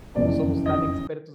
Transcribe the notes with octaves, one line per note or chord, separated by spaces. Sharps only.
F#1 F2 C#3 E3 D5
D#5